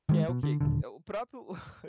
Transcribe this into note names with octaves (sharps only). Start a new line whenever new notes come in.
D#3 G#3
B2
D3
D#1 G#1 D3